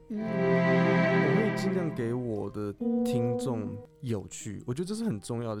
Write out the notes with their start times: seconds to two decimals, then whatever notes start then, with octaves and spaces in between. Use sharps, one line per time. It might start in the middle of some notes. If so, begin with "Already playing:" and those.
0.20 C3 F3 G#3 E4 G4
2.81 A#3 B3